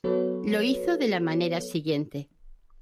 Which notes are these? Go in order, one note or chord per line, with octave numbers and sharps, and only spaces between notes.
F#3 B3 F#4 A4 B4 C#5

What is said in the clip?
Lo hizo de la manera siguiente.